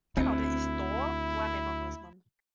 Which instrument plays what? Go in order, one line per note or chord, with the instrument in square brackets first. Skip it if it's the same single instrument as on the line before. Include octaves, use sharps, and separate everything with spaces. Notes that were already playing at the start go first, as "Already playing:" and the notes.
[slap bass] D2 [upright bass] C4 [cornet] E4